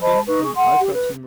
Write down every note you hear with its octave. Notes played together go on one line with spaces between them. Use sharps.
C5 D#5 A5 B5
D#4 B4 C#6
G#4 C#6
F#5 C6
G4
B4